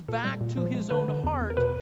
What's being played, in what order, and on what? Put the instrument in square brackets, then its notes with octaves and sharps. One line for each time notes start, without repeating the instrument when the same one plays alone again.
[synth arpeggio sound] A#2 A4
G3
A#2
F3
G#3
D3 B4
D3
E2
E2
A#4
B2 B4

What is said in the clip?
back to his own heart,